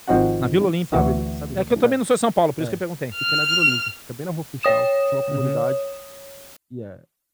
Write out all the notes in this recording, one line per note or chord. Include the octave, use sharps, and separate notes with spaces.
G#1 F3 C4 D#4 F#4 F#5
D2 E3 F#4
F6
C#5 D#6 E7